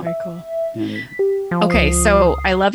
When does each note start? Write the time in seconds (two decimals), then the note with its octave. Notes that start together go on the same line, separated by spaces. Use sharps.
0.07 E5
0.96 B6
1.19 G4
1.51 F3
1.70 C#2 D#6 C7